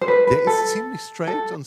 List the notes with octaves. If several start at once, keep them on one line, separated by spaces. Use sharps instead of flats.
C5
B4
B4
A4
A4